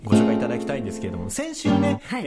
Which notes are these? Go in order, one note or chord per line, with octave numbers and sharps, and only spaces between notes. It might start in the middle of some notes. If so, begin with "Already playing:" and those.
A3 C4 C#4 F4 G#4 D#5
G2 D#3 G3 A#3 C#4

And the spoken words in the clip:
ご紹介いただきたいんですけれども、先週ね、はい。